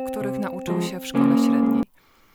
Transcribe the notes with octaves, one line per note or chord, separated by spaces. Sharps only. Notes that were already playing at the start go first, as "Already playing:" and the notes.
Already playing: C4
C3
F3 G#3
C#3 A#3 C#4
G#3